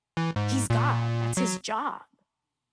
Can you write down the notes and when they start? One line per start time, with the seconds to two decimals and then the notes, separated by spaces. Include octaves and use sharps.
0.17 E3
0.36 G#2
0.70 A#2
1.37 F#3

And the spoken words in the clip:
He's God, that's His job.